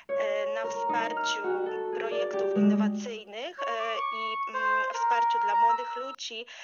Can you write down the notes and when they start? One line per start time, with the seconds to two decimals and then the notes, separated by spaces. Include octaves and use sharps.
0.09 C#5
0.64 A#4
0.89 D#4
1.17 F6
1.44 F#4
1.66 A4
1.92 G#4
2.11 D5
2.33 G4
2.55 G#3
3.58 C#5
3.80 D6
3.97 C#6
4.54 C5
4.94 A#4
5.54 A#5
5.69 E6